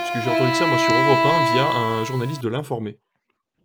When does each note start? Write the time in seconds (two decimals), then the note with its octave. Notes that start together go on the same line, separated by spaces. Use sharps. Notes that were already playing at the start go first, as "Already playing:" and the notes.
Already playing: F4
0.26 E4